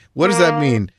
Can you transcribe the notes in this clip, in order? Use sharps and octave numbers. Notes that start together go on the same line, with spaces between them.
A#3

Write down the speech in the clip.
What does that mean?